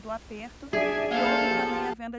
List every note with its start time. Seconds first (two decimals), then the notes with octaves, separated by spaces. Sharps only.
0.73 D4 G#4 D5 E5 G#5
1.11 A#3 C#4 D4 A4 C5 F5
1.47 F3 G4